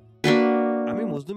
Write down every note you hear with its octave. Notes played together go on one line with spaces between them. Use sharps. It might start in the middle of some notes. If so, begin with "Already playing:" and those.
A#3 D4 F#4 B4